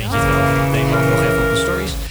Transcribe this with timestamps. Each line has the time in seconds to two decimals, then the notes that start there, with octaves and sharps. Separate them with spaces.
0.13 C#3 E3 A#3
0.93 A#4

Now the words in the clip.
zelf. je het wel. Dat deden we ook nog even op onze stories.